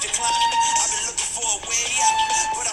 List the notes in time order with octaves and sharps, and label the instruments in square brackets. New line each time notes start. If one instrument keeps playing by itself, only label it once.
[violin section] A#5
A5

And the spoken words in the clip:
to climb. I've been looking for a way out, but I